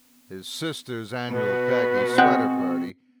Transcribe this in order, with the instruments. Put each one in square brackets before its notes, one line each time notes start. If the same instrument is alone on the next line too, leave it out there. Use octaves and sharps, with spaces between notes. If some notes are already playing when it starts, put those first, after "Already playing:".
[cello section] B2 F#4 [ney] B4
[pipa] G#3 F#5 G5 [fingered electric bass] C4